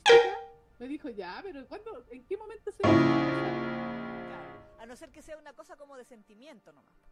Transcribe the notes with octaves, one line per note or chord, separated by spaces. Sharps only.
A#4 G5 G#5
A#1 C#3 E4 D#5 C#6